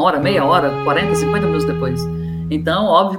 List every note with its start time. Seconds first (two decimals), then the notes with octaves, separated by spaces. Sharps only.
0.23 C#3 G#4
0.98 E2